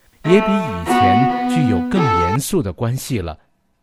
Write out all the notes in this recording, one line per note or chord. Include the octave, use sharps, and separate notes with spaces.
A3
B3 F#4
B3
A4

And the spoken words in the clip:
也比以前具有更严肃的关系了。